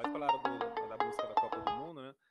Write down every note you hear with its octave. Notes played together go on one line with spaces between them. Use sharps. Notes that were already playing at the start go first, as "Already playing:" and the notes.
D4
A#5
C#4
A#3
A4
G#4
D#5
A5
E3
G#4